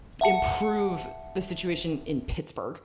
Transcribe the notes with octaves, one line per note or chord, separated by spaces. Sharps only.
E5 F#5 A5 C#7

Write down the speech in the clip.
improve the situation in Pittsburgh.